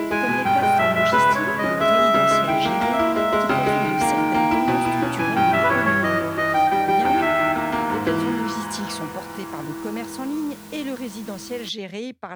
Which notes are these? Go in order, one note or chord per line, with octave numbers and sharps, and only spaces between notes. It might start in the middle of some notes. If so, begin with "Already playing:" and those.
Already playing: G#3 E4
G#3 G#5
B2
G2 G5
G#3 G5
G2 E5
G#3 E5
C#3 B4
G#3
C#5
C#3
D#5
C#4
G#3 E5
G#4
C#3
G#3
E4 G5
A#3
G5
A#3
E5
E4
G#3 E5
G#3
C#3 G5
G#3
D#3
A#3
D#3
A#3
E4
B2
E4
C#4
E3 G#5
G2 G5
G2 E5
B4
E3 C#5
G2 C#5
E3 D#5
E3
E3 D#5
D#3 G5
G3 G5
G3 G5
E2 G5
D#3 E5
D#3
A#3
A#3
G#2
E3